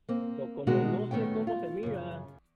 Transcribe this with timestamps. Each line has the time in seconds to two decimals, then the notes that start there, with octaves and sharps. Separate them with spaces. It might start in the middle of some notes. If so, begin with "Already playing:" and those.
0.09 A#3 C4
0.67 B2 D#3 G3 G#3 F#4 A#4
1.11 D#3 A3 B3 C#4 G5
1.47 F4
1.83 F#2 C#3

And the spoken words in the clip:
pero como no sé cómo se mira,